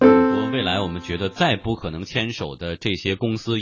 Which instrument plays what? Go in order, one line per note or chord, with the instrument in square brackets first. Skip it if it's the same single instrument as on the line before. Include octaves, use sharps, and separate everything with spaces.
[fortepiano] C4 A4